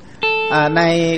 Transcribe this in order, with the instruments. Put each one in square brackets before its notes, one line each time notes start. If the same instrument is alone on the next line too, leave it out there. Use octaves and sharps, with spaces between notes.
[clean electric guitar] A4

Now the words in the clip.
ใน